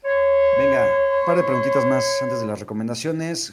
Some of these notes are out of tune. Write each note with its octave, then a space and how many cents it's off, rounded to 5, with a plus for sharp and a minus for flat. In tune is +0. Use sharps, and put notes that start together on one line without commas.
C#5 -15 C6 -40